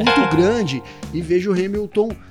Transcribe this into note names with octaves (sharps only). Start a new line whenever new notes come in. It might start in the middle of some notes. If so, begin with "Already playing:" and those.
A#4 C5 F5 F#5 G#5 A5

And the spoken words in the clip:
muito grande e vejo o Hamilton